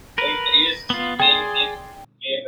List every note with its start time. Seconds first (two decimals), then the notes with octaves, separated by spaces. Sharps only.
0.18 A#4 B4
0.90 B3 F4
1.20 G#4 D5 G5 C6